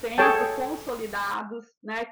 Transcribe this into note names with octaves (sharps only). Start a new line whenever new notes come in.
G#4 A4 C#5 G5 A5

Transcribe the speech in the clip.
tempo consolidados, né?